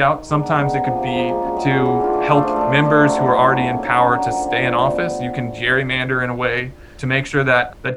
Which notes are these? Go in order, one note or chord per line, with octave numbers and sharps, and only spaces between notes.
D#3
G#3 B3 D4
D#3
G#3 B3 D4
C3
F3 A#3
C3
F3 A#3
G#3
C#4 F#4
G#3
C#4 F#4
E3
A3 D4 F4
E3
A3 D4 F4
F3
A3 D4
F3
A3 D4
F#3
A3 C#4 E4
F#3
A3 C#4 E4
D#3
F#3 A#3 C#4
D#3
F#3 A#3 C#4
D3
F3 A3
D3
F3 A3
B2
G3 B3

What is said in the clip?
out. Sometimes it could be to help members who are already in power to stay in office. You can gerrymander in a way to make sure that, that